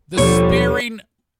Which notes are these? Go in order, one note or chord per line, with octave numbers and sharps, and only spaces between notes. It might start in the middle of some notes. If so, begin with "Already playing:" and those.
D#2 B2 D3 F3 G3 A#3 C#5